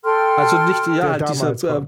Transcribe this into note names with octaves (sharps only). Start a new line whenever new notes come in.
A4 G5 C6 F6